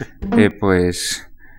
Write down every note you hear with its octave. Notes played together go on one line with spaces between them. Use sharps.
G3
A#3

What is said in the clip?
eh, pues